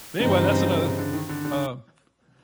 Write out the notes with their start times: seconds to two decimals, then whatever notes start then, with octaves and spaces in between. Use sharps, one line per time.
0.20 G2 C#3 E3 G3 C4 D#4
0.31 C#3
0.39 C3
0.43 C#3
0.55 C#3
0.66 C#3
0.82 C#3
0.98 D3
1.13 D#3
1.29 D3
1.45 D3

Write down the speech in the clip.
But anyway, that's another, uh,